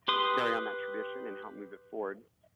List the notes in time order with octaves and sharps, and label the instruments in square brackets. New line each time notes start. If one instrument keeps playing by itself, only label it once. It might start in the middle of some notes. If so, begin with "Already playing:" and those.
[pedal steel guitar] G4 B4 C6 D#6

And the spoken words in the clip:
carry on that tradition and help move it forward.